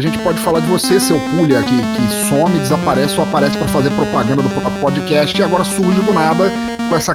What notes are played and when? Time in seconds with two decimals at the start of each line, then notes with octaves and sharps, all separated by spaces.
0.07 A3
0.55 A#3
0.66 A3
0.84 C4
0.90 B3
1.02 C4
1.51 C#4
1.66 B3
1.83 A3
1.98 G#3
2.46 G3
2.70 F3
2.95 G3
3.36 G3
3.43 G#3
3.67 G3
3.91 G#3
4.38 G3
4.87 F#3
5.35 G3
5.83 A3
5.92 G#3
6.00 A3
6.31 A#3
6.79 A#3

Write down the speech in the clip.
gente pode falar de você, seu pulha, que, que some, desaparece ou aparece pra fazer propaganda do próprio podcast e agora surge do nada com essa